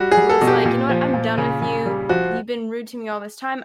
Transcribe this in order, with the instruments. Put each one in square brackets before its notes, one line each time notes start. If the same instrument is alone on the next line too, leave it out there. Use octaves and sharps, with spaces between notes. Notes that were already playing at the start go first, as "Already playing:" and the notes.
Already playing: [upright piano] G3 F#4
G#4
G3
A4
B2
G4
A#2
F3
A#2
C#3
C#3
G3
F3 F#4